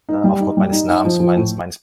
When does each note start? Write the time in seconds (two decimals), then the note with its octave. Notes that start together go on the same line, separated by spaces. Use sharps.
0.09 D#4
0.24 G3
0.40 D#4
0.57 G3
0.72 D#4
0.89 D#4
1.05 F3
1.20 F3
1.37 A2